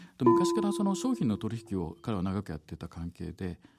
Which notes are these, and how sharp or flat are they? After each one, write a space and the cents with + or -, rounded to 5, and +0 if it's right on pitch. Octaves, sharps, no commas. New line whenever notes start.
F4 -40 B5 +35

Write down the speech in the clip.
昔からその商品の取引を彼は長くやってた関係で、